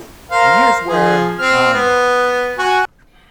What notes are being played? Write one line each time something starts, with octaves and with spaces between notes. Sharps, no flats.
A#4 C5 F5
F3 G#4
C4 F6
B3
F#4 G#5